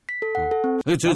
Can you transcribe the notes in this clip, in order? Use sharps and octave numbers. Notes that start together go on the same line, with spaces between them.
B6
A4
F#5
A4
C4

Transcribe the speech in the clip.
어. 저